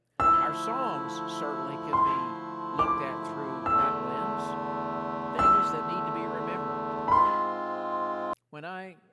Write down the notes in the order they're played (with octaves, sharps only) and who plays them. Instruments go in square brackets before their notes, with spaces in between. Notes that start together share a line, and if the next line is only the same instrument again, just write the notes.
[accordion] D3 F3 A3 E4 [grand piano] E6
[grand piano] C6
D6
[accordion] E2 D3 A3 [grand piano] E6
[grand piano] E6
B5
[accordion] G#2 G#3 C4 F4 [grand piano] C6